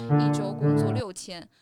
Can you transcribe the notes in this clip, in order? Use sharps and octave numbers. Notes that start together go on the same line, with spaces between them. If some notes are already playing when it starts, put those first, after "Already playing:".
Already playing: A#2
D3
A2 D3